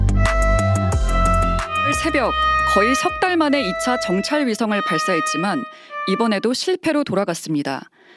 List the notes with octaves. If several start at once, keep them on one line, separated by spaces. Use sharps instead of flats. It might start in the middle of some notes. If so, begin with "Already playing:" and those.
E5
E5
D#5
D#5
E5
D#5
D5